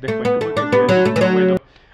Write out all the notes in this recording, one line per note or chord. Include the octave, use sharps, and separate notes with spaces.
A3
B3
A3
D4
B3
F#3
A3
E3
F#3